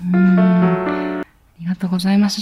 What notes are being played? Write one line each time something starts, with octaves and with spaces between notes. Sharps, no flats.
F4
A3
F#3
D4